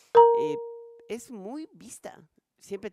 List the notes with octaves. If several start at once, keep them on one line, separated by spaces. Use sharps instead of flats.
A#4 A#5